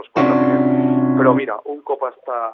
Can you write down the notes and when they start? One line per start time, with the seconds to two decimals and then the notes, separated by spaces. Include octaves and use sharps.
0.17 C3 C#4 D4 F4 F#4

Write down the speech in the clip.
els quatre primers, però mira, un cop, està,